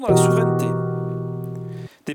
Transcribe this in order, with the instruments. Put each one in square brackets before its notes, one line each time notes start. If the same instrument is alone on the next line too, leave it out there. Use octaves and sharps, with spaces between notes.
[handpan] B2 E3 F#4 G4 A#4 D#5